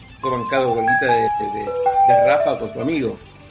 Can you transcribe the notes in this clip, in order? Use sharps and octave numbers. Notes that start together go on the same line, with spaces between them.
C6
G5
G5
G#6
G#5
B4
G5
D5
E5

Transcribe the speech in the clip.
fue bancado bolita de, de, Rafa con su amigo,